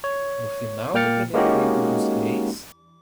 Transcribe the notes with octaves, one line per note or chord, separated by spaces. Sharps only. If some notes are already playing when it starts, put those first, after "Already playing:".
C#5
A#2 A#3 G5 F6 A6 C#7
G#3 A#3 C#4 D#4 F#4 G4